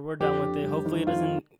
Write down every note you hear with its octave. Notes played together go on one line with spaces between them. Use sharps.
F2 G4
D4
G3
D#3
F2 F4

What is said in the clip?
We're done with it. Hopefully, it doesn't.